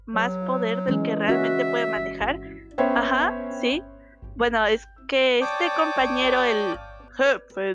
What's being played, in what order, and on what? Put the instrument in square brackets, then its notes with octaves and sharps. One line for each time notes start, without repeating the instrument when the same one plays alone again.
[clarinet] F#3
[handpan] E3 G#3 C#4
[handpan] C#4 F#4 [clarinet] E5
[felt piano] B3 C#4 C5 C#5 E5 G5
[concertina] C#5 D5 G5 A5 D6 D#6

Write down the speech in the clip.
más poder del que realmente puede manejar ajá sí bueno es que este compañero el jefe